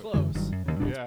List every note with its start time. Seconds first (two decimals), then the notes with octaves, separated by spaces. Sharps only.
0.14 F#2 D3 E3 G#3
0.34 G1 G2 D#3 F#3
0.52 F#2
0.66 D#2 C#3
0.80 D1 G2 B2 D4